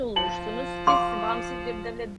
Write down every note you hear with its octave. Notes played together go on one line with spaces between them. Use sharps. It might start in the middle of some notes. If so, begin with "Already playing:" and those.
F3 A5 F#7
F5 C6 D6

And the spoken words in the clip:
olmuşsunuz. Siz bağımsız bir devlet